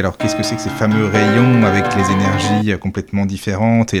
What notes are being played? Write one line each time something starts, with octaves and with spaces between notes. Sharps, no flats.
A2 D#4
A2
C#3
C#3
G3 B3
C4
D3 B3
C4
G3 B3
A#2
C4
D3 B3
C4
D3
B3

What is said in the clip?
Alors, qu'est-ce que c'est que ces fameux rayons avec les énergies euh, complètement différentes et